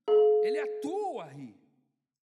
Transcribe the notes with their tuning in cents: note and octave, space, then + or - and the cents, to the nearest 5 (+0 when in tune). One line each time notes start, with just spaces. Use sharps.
G#4 +45 F5 +0